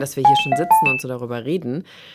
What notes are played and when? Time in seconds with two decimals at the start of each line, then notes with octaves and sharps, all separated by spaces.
0.25 G#5
0.39 E7
0.52 F5
0.71 A5
0.86 E7